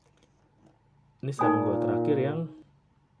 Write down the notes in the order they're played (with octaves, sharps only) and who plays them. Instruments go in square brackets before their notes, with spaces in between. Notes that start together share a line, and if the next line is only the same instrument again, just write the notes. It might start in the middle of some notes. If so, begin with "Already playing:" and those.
[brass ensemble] A#2 [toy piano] D#4 G#5 D#6